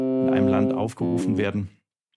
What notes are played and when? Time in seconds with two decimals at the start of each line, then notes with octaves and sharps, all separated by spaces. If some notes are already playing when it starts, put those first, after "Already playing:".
Already playing: C3
1.00 F2
1.21 F#2